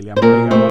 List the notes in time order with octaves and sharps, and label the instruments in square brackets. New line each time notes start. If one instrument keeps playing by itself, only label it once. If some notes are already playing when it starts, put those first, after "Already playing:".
[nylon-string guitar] C5
A#2 A#4
A3 C5